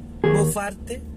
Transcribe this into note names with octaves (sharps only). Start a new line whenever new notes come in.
D#2 G#4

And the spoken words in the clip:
mofarte?